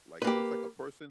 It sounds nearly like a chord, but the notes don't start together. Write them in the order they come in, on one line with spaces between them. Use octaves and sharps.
B4 A#3 G4